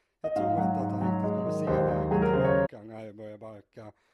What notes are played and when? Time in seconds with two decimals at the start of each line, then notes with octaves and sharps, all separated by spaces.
0.24 D#5
0.36 G#2 F5
0.58 F#3 F#5
0.80 G#2
1.01 F#3
1.24 G#3
1.45 D#3
1.67 D#2 C5
1.89 D#2
2.11 F#3 G#4
2.22 A#4
2.33 C#3 C5
2.45 C#5